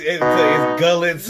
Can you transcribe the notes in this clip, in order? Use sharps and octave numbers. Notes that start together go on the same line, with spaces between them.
B2 D#4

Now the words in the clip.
it's, it's gullets